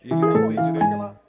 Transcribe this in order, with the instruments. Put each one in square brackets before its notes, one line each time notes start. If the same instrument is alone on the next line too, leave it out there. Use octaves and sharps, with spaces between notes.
[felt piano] E3
G#4
A2 A4
E3 F5
G#2 G#5